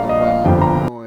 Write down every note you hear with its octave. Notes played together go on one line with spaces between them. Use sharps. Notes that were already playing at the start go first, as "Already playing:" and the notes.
Already playing: A#1 A#2 G3 F5 A#5
D#5
F5
G1 G2 F3 G5
A#5